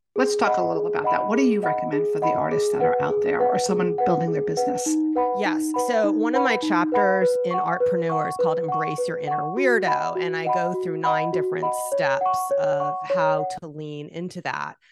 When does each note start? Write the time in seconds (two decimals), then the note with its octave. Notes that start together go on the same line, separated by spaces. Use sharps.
0.16 G#4
0.45 D#5 F#5 B5
0.75 G#4
1.04 D#5 F#5 B5
1.33 G#4
1.63 D#5 F#5 B5
1.92 G#4
2.22 D#5 F#5 B5
2.51 G#4
2.80 B4 F#5
3.10 G#4
3.40 B4 F#5
3.69 G#4
3.98 B4 F#5
4.28 G#4
4.57 B4 F#5
4.86 D#4
5.16 B4 F#5 B5
5.45 D#4
5.74 B4 F#5 B5
6.04 D#4
6.34 B4 F#5 B5
6.62 D#4
6.92 B4 F#5 B5
7.22 B4
7.51 F#5 C#6
7.80 B4
8.09 F#5 C#6
8.39 B4
8.68 F#5 C#6
8.98 B4
9.27 F#5 C#6
9.57 F#4
9.86 D#5 F#5 B5
10.15 F#4
10.45 D#5 F#5 B5
10.74 F#4
11.04 D#5 F#5 B5
11.33 F#4
11.62 D#5 F#5 B5
11.92 C#5
12.21 F#5 C#6
12.51 C#5
12.80 F#5 C#6
13.10 C#5
13.39 F#5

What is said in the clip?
let's talk a little about that. What do you recommend for the artists that are out there or someone building their business? Yes. So one of my chapters in Artpreneur is called Embrace Your Inner Weirdo. And I go through nine different steps of how to lean into that.